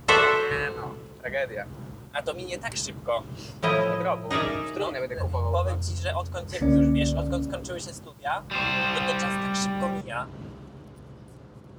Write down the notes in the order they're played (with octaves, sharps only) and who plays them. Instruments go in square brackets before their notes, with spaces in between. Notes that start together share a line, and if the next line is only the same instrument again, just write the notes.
[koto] F#4 A4 C5 D5 E5
A2 F3 E4 D#5
D#4 G#4 A#4 D5 E5
[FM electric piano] F2
C#2 D3 A#3 C#4 D5
[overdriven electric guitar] G3 C5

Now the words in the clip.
Nie no, tragedia. a to minie tak szybko. Do grobu? Już trumnę będę kupował. No, Powiem Ci, że odkąd jakby już wiesz, odkąd skończyły się studia, to ten czas tak szybko mija.